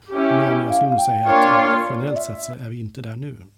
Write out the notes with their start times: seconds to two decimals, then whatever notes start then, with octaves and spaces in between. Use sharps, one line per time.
0.10 C#4 E4 G4
0.69 F5
0.88 F5
0.98 G5
1.28 A#3 D4 F4 C#5
2.10 D5
2.16 E5